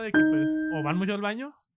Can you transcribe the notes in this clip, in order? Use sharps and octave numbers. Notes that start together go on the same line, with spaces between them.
D#4 G6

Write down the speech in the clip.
De que pues o van mucho al baño